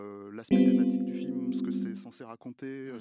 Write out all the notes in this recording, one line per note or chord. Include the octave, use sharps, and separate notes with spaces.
G3 B3 C4 F4